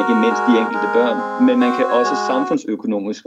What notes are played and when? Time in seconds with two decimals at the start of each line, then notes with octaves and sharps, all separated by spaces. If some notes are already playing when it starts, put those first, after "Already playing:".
Already playing: F#4 A#4
0.29 G#3
0.73 G#3
1.17 C4
1.60 F#4 C5
1.88 C#5
2.04 G#3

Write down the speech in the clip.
ikke mindst de enkelte børn. Men man kan også samfundsøkonomisk